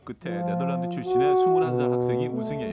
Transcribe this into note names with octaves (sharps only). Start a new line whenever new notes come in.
F3
F#4
B2
A3